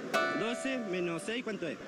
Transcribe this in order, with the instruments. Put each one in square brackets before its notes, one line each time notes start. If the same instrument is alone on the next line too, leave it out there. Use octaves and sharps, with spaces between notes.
[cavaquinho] D5 E5 F#5